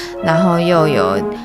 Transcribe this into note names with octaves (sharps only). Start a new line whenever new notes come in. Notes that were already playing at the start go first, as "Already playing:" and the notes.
E5
G#3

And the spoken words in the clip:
然后又有